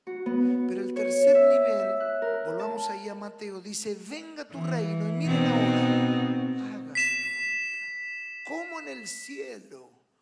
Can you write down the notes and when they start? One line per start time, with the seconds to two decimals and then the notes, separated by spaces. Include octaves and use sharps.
0.07 F#4
0.26 B3
0.96 C#5
1.35 E5
1.79 E5
2.00 F#6
2.22 A#4
2.60 A5
4.51 E3
5.27 B2 C4 D#4
6.95 B6 E7